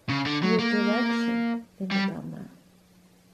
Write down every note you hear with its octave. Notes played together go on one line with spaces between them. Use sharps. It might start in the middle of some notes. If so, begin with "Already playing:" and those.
C#3
D3
F#3
A#3
G3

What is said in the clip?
your direction in the Dhamma,